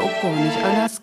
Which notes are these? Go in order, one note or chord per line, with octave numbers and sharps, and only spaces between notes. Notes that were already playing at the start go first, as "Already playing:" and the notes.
Already playing: A3 D4 G4 E5 G5
A#3 E4 A4 F5 A5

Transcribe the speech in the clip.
auch gar nicht anders